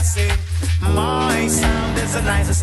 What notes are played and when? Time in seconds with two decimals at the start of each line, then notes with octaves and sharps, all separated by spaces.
0.86 D#2
1.53 G2 D3 E5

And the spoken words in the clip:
say, my sound is the nicest,